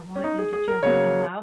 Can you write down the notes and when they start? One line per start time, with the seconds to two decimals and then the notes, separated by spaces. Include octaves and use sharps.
0.16 C#4
0.24 D#4
0.39 G#4
0.53 G#4
0.68 A#4
0.83 C#3 F#3 A#3 C#5